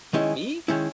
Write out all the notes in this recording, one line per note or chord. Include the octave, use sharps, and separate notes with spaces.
D#3 G#3 C#4 E4 D#5
D#3 G#3 C#4 E4